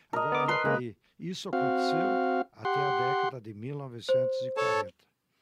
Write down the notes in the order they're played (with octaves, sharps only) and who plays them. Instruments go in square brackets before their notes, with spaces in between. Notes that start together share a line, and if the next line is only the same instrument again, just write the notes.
[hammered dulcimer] A#4 D#5
[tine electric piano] B3 D6
[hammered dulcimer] A#4 B4 [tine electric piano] C6 C7
[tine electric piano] C#3 G#3 A#3
[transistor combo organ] C4 F#4 F5
G4 F#5 C6
[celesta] C5
[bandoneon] A4 C#5 A5